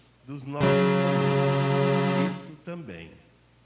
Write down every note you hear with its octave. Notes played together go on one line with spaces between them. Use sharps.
C#3 F#3